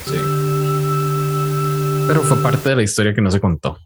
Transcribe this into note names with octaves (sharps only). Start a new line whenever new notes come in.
D3 G4 E6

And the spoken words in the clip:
Sí. Pero fue parte de la historia que no se contó.